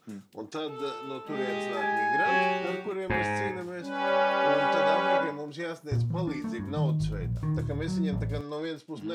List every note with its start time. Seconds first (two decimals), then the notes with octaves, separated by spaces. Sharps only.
0.69 A4
1.28 G#3 G4
1.77 G#5
2.23 F#3 F#4 G4
3.10 G#2
3.81 G3 C#4 B4
5.92 A#2
6.10 E3
6.27 D4
6.44 A3
6.59 G2
6.76 D#3
7.00 G#1
7.21 A#1
7.43 D#3
7.56 D#1
7.88 F#3
8.13 A1